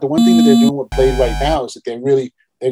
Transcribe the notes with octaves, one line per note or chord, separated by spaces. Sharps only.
A#3
G1